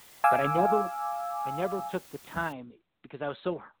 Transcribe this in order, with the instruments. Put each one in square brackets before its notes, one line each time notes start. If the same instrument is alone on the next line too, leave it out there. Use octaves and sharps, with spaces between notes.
[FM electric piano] F5 G#5 D6 E6